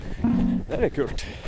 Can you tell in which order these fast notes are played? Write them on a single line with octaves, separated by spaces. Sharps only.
A#3 D4 C4 F#3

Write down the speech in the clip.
Det er litt kult.